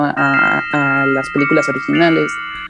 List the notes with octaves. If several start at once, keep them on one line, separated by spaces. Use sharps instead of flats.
D#6 F6 A#6 E7
F6 B6 C7 E7 F7
D6 G6 C#7
F#6 A6 C7 D7 F7 F#7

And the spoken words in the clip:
a, las películas originales,